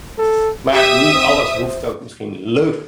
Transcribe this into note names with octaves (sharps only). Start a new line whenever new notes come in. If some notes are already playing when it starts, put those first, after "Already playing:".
A4
G4 E5 D#6
C4
C5